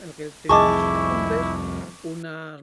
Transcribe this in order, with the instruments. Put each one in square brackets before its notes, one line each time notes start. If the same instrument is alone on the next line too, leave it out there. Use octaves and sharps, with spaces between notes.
[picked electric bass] C2 F2 [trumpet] E4 [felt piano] G#4 D#5 A5 [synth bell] C#6 D6